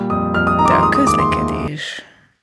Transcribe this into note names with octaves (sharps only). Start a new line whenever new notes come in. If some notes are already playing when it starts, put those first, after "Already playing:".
Already playing: A#2 G3
F2 D#6
F2 F6
D#6
D#3 A#5
D6
C6
G#3 D#6
D#6
D#2 D6
C6
D#2